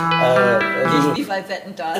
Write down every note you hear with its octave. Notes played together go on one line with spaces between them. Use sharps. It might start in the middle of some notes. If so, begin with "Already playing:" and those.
Already playing: E3
B4
G3
E4
E3